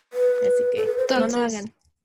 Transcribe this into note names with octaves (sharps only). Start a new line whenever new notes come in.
B4
A4
B4
C5
C5